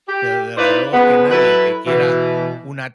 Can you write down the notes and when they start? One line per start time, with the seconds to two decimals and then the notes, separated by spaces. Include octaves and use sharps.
0.08 G4
0.57 D#4 E4 B4 C5 D5 F5
0.93 C#3 F3 G#3 B3
1.30 F#3 E4 A4 B4
1.87 B2 E3